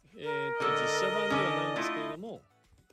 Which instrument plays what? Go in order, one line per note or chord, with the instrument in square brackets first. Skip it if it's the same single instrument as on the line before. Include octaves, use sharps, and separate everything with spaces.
[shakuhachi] A#4
[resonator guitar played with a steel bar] D3 G#3 A4 [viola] D#5
[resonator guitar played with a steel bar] D3 C#4
A3 E4 F4